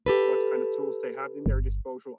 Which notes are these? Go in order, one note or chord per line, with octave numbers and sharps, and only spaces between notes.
G4 A4 B4
G1